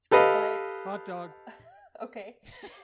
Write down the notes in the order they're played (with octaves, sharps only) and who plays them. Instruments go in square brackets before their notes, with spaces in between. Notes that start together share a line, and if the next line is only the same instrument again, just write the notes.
[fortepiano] G4 A4 B4 D#5 F5